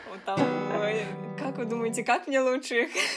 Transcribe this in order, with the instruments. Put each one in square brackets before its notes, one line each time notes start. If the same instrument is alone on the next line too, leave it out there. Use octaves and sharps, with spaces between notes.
[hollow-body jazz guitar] D#3 F#3 G3 B3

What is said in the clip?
там, как вы думаете, как мне лучше их